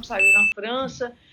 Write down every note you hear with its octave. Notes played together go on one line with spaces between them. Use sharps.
E7